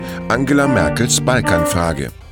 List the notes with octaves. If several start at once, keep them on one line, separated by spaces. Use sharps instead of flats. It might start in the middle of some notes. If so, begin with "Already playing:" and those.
Already playing: F3 C4 A#4
D3 A#3 D4 G4
C4 D4 A#4 D5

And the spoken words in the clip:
Angela Merkels Balkanfrage.